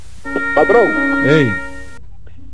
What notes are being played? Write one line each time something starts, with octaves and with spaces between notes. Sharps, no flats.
C#4 A#4
C#4
F4
D#4
C#4